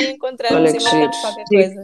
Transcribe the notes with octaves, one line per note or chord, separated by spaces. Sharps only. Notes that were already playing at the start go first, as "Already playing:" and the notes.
C#4 E4 A#4 F5 E7
F5 A#5 D6 A6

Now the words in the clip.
e encontramos Olha e que marcamos giro. qualquer coisa.